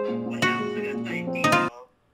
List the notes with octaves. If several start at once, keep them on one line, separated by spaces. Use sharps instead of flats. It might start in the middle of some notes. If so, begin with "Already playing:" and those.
Already playing: G#3 C5
A#2
A#2
A#2 F#4
G#3
G#3
A#2
F3
C4
A#2 D#4
F4